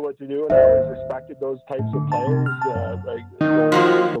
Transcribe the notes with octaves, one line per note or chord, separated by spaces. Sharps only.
D1 G#1 D#2 C5 E5
A2
D3
A5
C3
F6
A5
F#2
D#3 D#4
F3 F#3 A#3